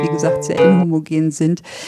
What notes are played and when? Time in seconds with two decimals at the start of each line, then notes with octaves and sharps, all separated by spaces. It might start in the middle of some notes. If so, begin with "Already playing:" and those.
Already playing: D3
0.22 C5
0.57 C#3 B4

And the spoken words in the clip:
wie gesagt, sehr inhomogen sind.